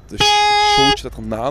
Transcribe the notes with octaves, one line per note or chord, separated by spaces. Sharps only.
G#4